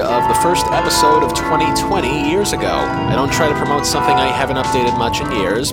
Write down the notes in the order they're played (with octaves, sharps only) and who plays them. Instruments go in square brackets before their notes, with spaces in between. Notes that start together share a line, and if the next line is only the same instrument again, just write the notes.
[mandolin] C#4 F4 A4 A#4
B4
A#3 D4 F4 C5
B4
A3 C#4 F4 A4
C#4 F#4 A4 A#4
C5
C#4 E4 G4 B4
B4
A#4
B3 E4 G4 A#4
B4
A#3 D4 F#4 A4 B4
A4
A#4
A3 D4 F4 A4 B4
A#4
C#5
A3 C4 D#4 D5
C#5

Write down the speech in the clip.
of the first episode of 2020 years ago. I don't try to promote something I haven't updated much in years,